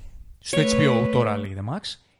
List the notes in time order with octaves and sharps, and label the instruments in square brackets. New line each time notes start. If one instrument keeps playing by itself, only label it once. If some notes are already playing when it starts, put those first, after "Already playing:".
[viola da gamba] A3 B4 [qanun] C#5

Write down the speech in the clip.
στο HBO τώρα λέγεται Max,